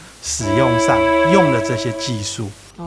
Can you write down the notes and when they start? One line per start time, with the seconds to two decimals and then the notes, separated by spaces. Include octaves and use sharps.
0.41 E4 C#5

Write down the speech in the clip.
使用上用了这些技术。